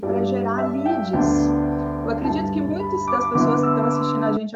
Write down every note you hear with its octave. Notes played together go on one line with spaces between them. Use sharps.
G2 G3 E4 D5
E5
G5
D2 D3 B3 D4 G5
G2 G3 E4 A5
B5
D6
D3 B3 E4 D6
E6
D6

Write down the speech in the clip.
para gerar leads. Eu acredito que muitas das pessoas que estão assistindo a gente